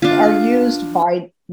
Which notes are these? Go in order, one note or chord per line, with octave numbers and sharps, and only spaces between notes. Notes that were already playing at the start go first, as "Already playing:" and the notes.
D4 F4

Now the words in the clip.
are used by